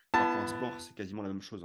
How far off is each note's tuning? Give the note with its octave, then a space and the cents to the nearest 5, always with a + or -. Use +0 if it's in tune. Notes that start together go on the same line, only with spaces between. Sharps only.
B3 +0 E4 +35 A5 +0